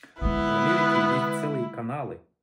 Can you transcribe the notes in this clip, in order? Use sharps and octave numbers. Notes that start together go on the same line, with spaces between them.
D3 G#3 B3 E4 B4